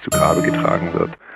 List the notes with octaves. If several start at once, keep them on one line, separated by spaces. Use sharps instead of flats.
F2 D3 E3 F#3 D4 D#5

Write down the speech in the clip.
zu Grabe getragen wird,